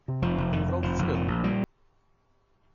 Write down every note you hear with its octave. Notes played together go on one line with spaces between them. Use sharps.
C3
F1 F3
F1
F2 D#3
C3
F1 F3
F1
A#2
A#1
A#2 G3